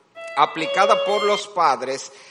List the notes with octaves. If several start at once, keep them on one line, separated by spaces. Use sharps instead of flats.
E5
C#5
C6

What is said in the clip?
aplicada por los padres